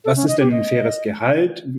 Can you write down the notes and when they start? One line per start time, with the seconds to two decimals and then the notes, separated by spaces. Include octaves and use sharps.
0.05 A4
0.16 C#4
0.28 D#5
0.40 G4
0.51 D#5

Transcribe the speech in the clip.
Was ist denn ein faires Gehalt?